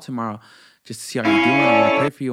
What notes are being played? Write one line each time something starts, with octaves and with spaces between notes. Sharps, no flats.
C#4 E4 F5
A4 C#5 D5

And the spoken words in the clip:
tomorrow just to see how you're doing. I want to pray for you.